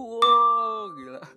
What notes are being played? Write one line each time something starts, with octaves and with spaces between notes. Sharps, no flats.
D6